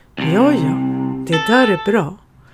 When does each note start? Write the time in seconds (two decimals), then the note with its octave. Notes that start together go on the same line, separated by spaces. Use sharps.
0.18 C2 C3
1.33 A4